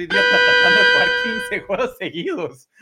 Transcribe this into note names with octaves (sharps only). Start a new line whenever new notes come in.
B4 G6